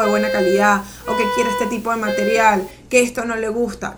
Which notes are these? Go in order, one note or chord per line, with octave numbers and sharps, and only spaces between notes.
C5
B4
C5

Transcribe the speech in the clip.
de buena calidad, o que quiere este tipo de material, que esto no le gusta,